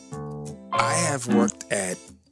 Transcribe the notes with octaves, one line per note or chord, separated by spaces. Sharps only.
D2
A#2 C#5 F5 C6
G#3 B3 C4 D4 F#4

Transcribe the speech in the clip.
I have worked at